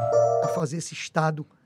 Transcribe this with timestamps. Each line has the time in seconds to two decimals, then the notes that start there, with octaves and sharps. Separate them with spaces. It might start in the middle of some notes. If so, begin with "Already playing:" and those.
Already playing: A#2 D5 E5 F5
0.12 A#4 D5
0.43 A#4 D5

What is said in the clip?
a fazer esse Estado